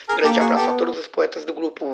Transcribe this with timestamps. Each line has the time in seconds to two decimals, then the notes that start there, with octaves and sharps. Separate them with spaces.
0.09 G#4 A#4
0.24 A#3 G4 A4
0.40 F#4 G#4
0.56 B3 G4 A4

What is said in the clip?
Grande abraço a todos os poetas do grupo.